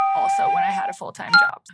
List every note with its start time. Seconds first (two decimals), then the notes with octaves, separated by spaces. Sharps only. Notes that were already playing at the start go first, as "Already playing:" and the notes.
Already playing: G5 D#6
1.28 A#5
1.34 G#5 F6